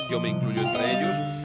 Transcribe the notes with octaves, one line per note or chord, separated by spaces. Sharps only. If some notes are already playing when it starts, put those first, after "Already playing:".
Already playing: D#5
F3
C2
C2
F4 G5
F5
B3 D#5
G3 F5
D3
D3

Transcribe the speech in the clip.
Yo me incluyo entre ellos.